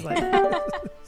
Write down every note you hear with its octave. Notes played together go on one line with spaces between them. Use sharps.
F4
F#4
G4
D5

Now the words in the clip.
like